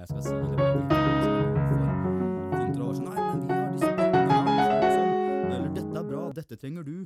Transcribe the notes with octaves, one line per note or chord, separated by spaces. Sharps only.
C#2
G#3 C#4 C#5
C#2
C#3 C#4 C#5
C#3
C#2 D#4 D#5
C#3
G#3
C#2
C#2
C#3
F#2
F#3
F#3
F#2
C#3 F#4 F#5
C#3
F#3
F#3
F#3 G#4 G#5
C#3
C#3 F#4 F#5
F#3
F#3 D#4 D#5
F#3 E4 E5
C#3 F#4 F#5
C#3 G#4 G#5
G#3 G#5
F#5
C#4
E5
G#3 F#4 F#5
G#3
G#3
C#4
F#2
D#3
G#3
G#3
C#4